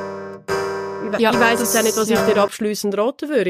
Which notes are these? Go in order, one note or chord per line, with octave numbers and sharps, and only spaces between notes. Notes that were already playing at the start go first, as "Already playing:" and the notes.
Already playing: G2 D#3 G3
G2 D#3 G3
G2 D#3 G3
G2 D#3 G3 E5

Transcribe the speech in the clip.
ich, we Ja, ich das- jetzt auch nicht, was ja. ich dir abschließend raten würde.